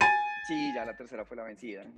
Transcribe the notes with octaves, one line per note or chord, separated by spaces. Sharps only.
G#5 A6 D#7